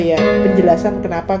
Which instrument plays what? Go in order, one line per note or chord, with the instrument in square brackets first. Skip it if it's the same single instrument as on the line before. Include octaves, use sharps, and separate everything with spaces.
[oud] G#3 B3 C#5